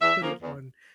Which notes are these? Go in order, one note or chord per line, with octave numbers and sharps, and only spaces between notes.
E2 E5
C#3 F3 A#3
E2